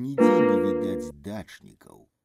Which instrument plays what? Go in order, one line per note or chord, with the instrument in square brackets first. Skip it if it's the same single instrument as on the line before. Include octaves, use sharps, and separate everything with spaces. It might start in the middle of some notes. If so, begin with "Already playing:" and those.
[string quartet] A#3 [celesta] D4 F4 B4